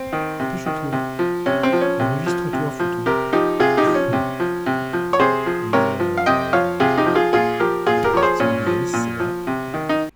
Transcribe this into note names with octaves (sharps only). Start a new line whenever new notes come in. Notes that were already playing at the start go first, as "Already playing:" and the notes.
Already playing: C4
D#3
C3
D#3
C3
F3
C3 C#4
C4
F3
C#4
C3
F3
C3
F3
C3 G4 A#4
F3 D#4 G4
C3 F4 G#4
D#4 G4
F3
C#4
C3
F3
C3
F3
C#5
C3 G#4 C5
F3
C3 A#4 C#5
F3
F5
C3 D#5 G5
F3 C#5 F5
C3 F4 G#4
D#4 G4
F3
F4 G#4
A#2 F4 G#4
F3 G4 A#4
A#2 F4 G#4
G4 A#4
F3 C#5
G#4 C5
A#2 C#4
F3
A#2
F3
C3
D#3
D#4